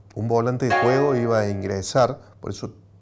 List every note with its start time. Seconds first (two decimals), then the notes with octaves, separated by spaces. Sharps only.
0.70 F#4 C#5 D#5 F5 G5 G#5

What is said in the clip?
un volante de juego iba a ingresar, por eso